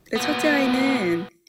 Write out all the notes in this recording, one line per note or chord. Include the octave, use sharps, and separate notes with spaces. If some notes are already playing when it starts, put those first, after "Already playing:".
A#2 B3